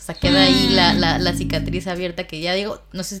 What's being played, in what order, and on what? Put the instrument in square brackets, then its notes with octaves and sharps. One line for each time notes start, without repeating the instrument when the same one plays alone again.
[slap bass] G#1 C#4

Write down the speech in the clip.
O sea, queda ahí la, la, la cicatriz abierta que ya digo, no sé si